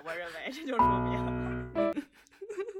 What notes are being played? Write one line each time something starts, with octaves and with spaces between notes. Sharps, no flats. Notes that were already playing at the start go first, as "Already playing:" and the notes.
B1 B5
E4 D5